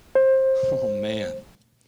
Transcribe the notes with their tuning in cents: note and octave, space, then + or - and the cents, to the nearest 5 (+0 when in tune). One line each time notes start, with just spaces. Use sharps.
C5 +20